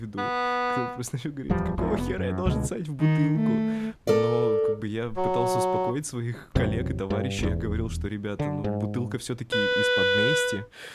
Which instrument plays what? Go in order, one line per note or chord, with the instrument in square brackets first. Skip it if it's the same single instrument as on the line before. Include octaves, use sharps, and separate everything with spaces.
[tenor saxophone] B3
[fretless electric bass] D1 E2 F3 G3
G#1 E2 G#2 F3
F1 B3
F#2
C#2 B2 D3 G#3
[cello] D#3
A3
[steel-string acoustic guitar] A4 A#4 D5
[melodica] F#3
[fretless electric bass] A1 F2 C3 F#3
G2
D#1 E2
D3
G#2
[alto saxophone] B4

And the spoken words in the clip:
виду. Кто-то просто начал говорить, какого хера я должен садить в бутылку? Но, как бы, я пытался успокоить своих коллег и товарищей, я говорил, что, ребята, ну, бутылка все-таки из-под Нейсти,